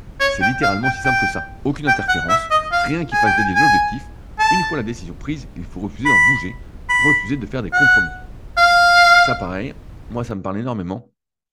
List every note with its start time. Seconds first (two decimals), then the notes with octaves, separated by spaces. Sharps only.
0.20 C#5
0.42 G5
0.62 F5
0.84 G5
1.05 G5
1.87 G5
2.08 F#5
2.29 E5
2.50 D#5
2.72 F5
3.13 G#5
3.26 G5
3.38 G#5
3.55 G#5
4.39 A5
6.05 B5
6.89 B5
7.73 F#5
8.57 F5